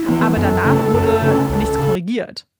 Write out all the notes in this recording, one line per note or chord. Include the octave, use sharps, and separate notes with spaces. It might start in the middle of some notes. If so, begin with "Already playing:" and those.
Already playing: E4
E3 B3
F#2 A4
C#3 A3 C#4
F#2
C#3 A3 C#4
C#2 A4
C#3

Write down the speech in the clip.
aber danach wurde nichts korrigiert.